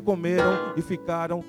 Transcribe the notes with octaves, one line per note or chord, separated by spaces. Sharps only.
D#3 A#3 F4 G#4 B4